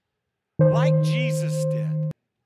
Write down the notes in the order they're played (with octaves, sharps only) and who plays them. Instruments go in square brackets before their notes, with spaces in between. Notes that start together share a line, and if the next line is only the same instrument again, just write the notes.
[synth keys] D#3 C5